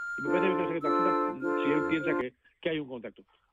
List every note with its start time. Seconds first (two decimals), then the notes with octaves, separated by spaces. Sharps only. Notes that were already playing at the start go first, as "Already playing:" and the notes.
Already playing: F6
0.23 D4 F4 A4 C5
0.81 D4 F4 A4 C5 E6
1.41 D4 F4 A4 C5 F6
1.99 D4 F4 C5